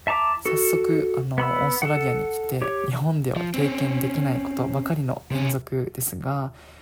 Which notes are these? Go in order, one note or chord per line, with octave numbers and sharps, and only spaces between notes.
E5 A5 A#5 D6
F#4 A4
B3 B5 E6
A4 F#5
G4 C#5
F3
C4 C#4
C3 C#4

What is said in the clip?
早速あのオーストラリアに来て日本では経験できないことばかりの連続ですが